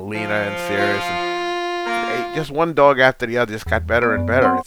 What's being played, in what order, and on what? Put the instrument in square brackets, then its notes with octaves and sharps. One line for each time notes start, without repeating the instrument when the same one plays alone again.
[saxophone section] F3
[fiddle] F4
[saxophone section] A#3
[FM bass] E2
[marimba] B3 D5
[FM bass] F#2
[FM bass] C4 [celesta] C5 F#5 C6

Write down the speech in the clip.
Lena and Sirius, and it, just one dog after the other just got better and better. It